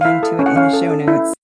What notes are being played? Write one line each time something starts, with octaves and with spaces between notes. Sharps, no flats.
F5
E4 E5
A4
C#4
F#5
C#4 F5
A4
A4
E4